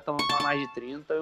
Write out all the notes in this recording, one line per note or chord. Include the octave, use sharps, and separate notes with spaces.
C#6
A5
A5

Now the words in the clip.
tomar mais de 30.